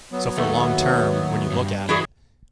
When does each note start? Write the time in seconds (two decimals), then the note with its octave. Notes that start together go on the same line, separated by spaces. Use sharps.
0.12 F#3 B3
0.38 D#2 A3
1.52 G2
1.89 E3 E4 F#4 G#4 E5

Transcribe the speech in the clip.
so for long term when you look at it